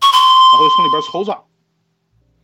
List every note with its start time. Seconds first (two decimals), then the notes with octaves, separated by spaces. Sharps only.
0.02 C#6
0.12 C6